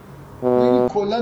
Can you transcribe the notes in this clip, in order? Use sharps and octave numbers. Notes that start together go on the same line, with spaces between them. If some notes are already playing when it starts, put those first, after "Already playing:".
B2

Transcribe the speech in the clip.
این کلا